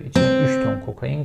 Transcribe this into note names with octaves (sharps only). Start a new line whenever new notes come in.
C4